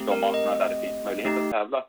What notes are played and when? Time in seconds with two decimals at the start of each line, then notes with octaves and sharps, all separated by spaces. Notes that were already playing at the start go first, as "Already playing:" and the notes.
Already playing: A3 C4 G4
0.11 A#4
0.34 D#5
1.25 A3 D#4 G4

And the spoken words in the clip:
de arterna där det finns möjlighet att tävla